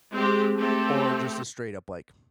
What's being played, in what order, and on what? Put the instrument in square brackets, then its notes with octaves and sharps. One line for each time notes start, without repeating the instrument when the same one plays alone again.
[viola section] G#3 C4 G4
A3 C4 G4 A4